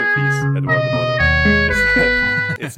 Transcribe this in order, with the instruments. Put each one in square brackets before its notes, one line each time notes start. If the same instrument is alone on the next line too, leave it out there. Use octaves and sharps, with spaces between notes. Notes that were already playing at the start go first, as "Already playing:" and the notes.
Already playing: [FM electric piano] B3 [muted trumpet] G#4
[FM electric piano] C#3
C#3
[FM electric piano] B2 [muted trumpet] D#5
[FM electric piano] B2
[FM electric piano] D#2 [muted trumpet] C#5
[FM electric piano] G#3
[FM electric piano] G#1 [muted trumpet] B4
[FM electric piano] B3
G#2